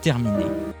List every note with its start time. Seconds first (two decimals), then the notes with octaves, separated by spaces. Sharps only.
0.25 D#5
0.34 G#2 E3 G3 D5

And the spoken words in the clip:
terminée.